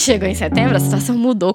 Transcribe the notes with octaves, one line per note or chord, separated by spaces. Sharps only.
E2
C#3 F#3 C#4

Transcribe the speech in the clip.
chegou em setembro, a situação mudou